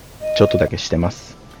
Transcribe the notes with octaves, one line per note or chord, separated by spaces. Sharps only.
D#5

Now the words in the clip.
ちょっとだけしてます。